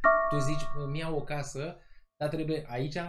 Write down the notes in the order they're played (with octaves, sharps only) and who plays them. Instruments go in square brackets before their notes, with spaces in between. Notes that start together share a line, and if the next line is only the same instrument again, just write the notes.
[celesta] E5 C#6 D6 F6 A#6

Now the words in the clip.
tu zici, îmi iau o casă, dar trebuie, aici